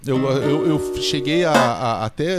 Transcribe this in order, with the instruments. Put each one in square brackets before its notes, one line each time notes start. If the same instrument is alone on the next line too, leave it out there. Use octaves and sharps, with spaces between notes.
[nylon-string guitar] D#3 C4
[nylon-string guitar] D4 D#4 A#4 [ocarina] F#4
[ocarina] D5
[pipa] G#3 B3 [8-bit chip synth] A#3 C5 [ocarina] C#5